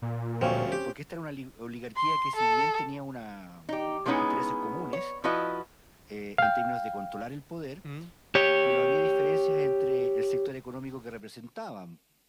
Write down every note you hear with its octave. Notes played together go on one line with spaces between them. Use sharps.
A#2
D2 F3 C4 C#4
G4
C6
A4
D#4 G4
F3 G#3 B3 C#4 D#4 E4
C#5
F3 E4 F#4 B4 D#5
F5 G5
G4 C#5